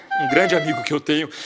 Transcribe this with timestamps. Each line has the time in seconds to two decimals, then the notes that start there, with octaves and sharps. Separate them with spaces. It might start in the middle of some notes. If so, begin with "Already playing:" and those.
0.11 G5
0.29 F5
0.47 E5
0.66 F5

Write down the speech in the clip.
um grande amigo que eu tenho,